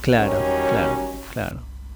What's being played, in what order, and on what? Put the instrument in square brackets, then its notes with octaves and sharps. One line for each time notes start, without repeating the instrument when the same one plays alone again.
[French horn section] D#3 F#3 G3 C#4